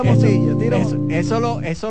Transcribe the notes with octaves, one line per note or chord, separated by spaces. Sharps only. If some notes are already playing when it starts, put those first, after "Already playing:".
A#2 D3 G3 C4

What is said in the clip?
eso- Montilla, tira eso, eso lo eso